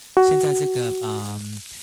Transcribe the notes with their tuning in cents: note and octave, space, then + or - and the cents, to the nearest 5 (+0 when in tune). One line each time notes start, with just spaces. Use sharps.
F#4 +20